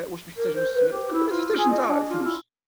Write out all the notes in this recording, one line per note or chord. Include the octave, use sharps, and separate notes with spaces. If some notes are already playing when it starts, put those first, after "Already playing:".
A#4
C5
B4
G4
E4
F4
G#4
D#5
D4
F4
E4